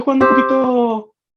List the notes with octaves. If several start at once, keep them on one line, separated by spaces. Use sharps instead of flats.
C4 G4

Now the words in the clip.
jugando un poquito